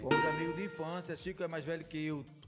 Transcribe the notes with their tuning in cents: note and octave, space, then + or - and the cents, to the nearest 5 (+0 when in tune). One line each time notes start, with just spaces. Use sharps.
A#4 +5